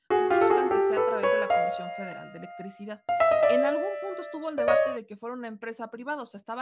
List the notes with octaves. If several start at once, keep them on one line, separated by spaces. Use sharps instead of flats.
F#4 G#4
F4 G4
A4
F#4 G#4
G4 A4
A4 B4
B4 C#5
D#5 F5
F5
E5
D#5
D5 E5
D5
C#5 D#5